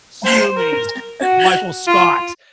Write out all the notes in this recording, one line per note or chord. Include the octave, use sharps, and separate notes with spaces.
C5
A#4
F#4
F4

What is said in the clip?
Sue me, Michael Scott.